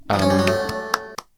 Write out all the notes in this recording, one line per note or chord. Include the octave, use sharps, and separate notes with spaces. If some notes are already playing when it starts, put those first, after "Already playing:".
F3
C#4
G3
F#3
A3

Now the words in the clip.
Um,